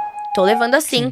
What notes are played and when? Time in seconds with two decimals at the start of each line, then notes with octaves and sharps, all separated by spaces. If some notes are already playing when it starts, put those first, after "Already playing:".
Already playing: G#5
0.30 G#5
0.48 F#5